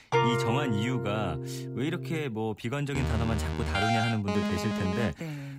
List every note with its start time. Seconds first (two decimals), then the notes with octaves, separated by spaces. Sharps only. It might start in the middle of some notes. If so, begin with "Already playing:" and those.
0.12 C3 F4 A#4 D6
2.95 D#2
3.75 F5 G5
4.28 G#3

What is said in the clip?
이 정한 이유가 왜 이렇게 뭐 비관적인 단어만 자꾸 다루냐 하는 분들 계실 텐데 네.